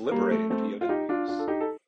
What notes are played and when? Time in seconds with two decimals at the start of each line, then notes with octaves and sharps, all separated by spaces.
0.11 G3 A#3
0.31 A3
0.50 A3 C4
0.81 F4
0.89 D#4 G4
1.09 D4 F4
1.28 D4 F4
1.39 A4
1.48 D#4 G4
1.61 A4